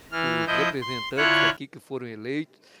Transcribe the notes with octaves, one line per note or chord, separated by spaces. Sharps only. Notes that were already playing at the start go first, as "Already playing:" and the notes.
E3 F6
F3 E4 D#5 G6
C6
D3 E4 F4 C#5 C#6 F#6